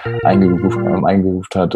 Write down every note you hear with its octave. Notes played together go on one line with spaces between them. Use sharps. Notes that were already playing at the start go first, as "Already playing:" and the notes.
A#2 A#4
A#2
F4
A#2
A#2
G3